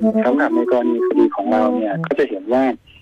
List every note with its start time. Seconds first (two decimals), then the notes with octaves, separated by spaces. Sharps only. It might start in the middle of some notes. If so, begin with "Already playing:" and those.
0.01 A3
0.13 A3
0.25 B3
0.37 D4
0.49 E4
0.65 F#4
0.81 E4
0.98 F#4
1.13 D4
1.44 B3
1.93 E3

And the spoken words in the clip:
สำหรับในกรณีคดีของเราเนี่ยก็จะเห็นว่า